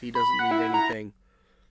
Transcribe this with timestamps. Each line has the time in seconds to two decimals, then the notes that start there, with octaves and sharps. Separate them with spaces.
0.15 B5
0.39 F#5
0.51 E4
0.74 A#5